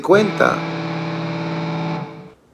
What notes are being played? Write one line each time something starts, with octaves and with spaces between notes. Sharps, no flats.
D3 E3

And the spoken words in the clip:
cuenta